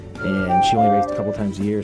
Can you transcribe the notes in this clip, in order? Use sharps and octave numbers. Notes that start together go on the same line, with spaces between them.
D4 G4 C5 F6
G5
D4 G4 C5 F5
D5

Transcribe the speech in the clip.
and she only raced a couple times a year.